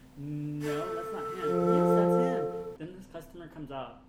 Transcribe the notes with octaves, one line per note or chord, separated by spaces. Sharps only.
A4
F3